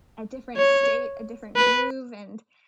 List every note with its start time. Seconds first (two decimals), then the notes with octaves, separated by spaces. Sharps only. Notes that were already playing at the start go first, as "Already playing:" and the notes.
0.57 C#5
1.56 B4